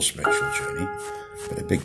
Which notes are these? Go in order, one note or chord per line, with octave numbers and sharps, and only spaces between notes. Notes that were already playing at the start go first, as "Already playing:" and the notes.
G#4 F6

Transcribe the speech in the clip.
spiritual journey, but a big